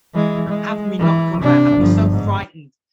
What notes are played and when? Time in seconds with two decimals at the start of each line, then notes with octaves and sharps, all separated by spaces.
0.14 E3 G#3
0.49 G#3
0.99 E3
1.41 C3 D4
1.77 G1 F3
2.11 G#2